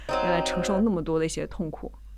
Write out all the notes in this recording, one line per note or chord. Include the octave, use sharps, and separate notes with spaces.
F#3 C4 D#4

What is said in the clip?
原来承受那么多的一些痛苦。